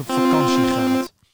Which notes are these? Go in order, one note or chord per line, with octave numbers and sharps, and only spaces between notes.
C4 F4